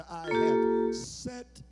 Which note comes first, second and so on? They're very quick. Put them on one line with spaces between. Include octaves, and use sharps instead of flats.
F4 A4 A#3 G4